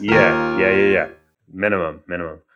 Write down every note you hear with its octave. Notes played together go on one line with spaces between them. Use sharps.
D#2 F4 A#4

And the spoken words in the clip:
Yeah. Yeah. Yeah. Yeah minimum, minimum.